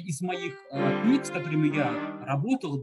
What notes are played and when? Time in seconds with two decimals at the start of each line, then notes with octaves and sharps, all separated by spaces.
0.31 G4
0.77 D3 G3 C4 F4
1.23 F4
1.68 D#3 G3 D4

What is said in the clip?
из моих э, книг, с которыми я работал